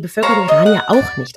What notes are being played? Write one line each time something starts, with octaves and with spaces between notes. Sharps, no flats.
C5 C#5 F5 A#5
D#5
F#5
D5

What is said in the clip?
Bevölkerung im Iran ja auch nicht.